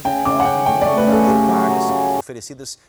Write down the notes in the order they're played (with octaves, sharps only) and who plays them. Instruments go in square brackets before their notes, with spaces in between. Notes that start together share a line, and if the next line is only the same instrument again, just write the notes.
[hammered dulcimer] C#3 [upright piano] G5
[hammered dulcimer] C#3 [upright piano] D6
[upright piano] F#5
[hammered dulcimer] C#3 [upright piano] G5
[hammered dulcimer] A3 [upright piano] G5
[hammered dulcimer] A3 [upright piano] D5
[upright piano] B4
[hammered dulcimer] C#3
[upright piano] A4
[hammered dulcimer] C#3 [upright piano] G4
[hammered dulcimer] F#3
F#3
C#3